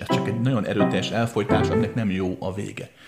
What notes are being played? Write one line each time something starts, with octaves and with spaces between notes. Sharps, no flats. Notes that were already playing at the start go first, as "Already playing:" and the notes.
C3 F#3 C4 E4 B5
C3 F#3 C4 E4 D#5
F#2 D#3 A3 C4 E4 A4
G4
A4